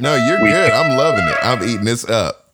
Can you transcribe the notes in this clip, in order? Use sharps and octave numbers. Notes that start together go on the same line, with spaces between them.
E5
E5
F5
E5
C#5
E5